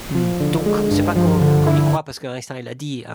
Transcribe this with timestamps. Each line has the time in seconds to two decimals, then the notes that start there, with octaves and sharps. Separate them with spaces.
0.15 F3
0.40 D3
0.66 G#3
0.91 G2
1.16 F3
1.41 D3
1.67 E4